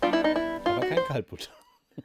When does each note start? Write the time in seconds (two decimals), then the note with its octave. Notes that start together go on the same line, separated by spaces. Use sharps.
0.02 G3 B3 D4 F4
0.13 E4
0.24 D#4
0.36 E4
0.66 F4
0.82 F#4
0.97 C5